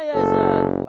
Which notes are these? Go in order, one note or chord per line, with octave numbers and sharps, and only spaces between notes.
F#1 A4